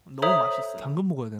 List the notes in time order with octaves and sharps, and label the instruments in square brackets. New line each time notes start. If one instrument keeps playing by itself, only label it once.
[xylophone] A4 C5 C#5 E5 A#5 D#6